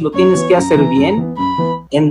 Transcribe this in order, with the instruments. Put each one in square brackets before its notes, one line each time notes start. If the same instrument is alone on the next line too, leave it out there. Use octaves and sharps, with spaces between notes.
[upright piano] F#2 [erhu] C#5
[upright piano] E3 B3
[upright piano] F#2 [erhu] A#5
[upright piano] E3 B3
F#2
E3 B3
[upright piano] F#2 [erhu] B5
[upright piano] E3 B3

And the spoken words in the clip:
lo tienes que hacer bien, en